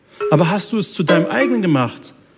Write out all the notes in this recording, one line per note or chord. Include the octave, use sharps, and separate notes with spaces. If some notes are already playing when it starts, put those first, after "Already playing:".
G#4
D#4 A4 B4 D5 D#5
F4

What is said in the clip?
Aber hast du es zu deinem eigenen gemacht?